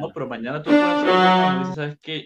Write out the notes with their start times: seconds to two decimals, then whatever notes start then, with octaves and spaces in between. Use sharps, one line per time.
0.68 D4
1.05 F#3